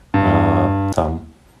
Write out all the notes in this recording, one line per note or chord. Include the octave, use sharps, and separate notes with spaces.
G2